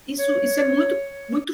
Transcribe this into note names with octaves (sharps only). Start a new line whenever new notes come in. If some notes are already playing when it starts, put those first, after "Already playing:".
C#5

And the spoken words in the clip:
isso, isso é muito muito